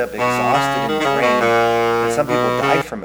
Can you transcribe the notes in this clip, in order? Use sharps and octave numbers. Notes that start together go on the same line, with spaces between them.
B2
C#3
D#3
D#3
C#3
B2
A#2
B2
C#3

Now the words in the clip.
up exhausted and drained, and some people die from